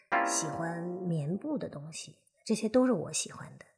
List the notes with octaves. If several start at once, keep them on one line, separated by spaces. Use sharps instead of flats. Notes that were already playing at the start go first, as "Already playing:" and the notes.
G3 A#3 C4 C#4 E4 F4